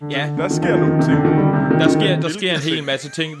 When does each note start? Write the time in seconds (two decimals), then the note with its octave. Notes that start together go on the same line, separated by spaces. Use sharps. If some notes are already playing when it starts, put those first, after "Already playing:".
Already playing: D3
0.37 D3
0.51 D#3
0.62 F3
0.75 D#3
0.88 D#3
0.99 C3
1.12 D3
1.25 D#3
1.37 G3
1.53 C3
1.71 D#3
1.86 D#3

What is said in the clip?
Ja. Der sker nogle ting. Der sker, der sker en hel masse ting.